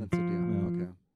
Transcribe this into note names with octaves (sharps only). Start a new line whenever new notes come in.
F3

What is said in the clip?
nicht zu dir. Ja. Okay.